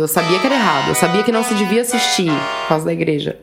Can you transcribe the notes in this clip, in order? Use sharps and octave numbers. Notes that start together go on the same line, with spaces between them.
A#3 E4 A4 D#5 D6
E4 F4 C5 F#5 A#5
B4 D#5 F#5
B3
G4 G#4 B4 D5 F5 F#5
G#3 F4 G4 A#4 C#5 E5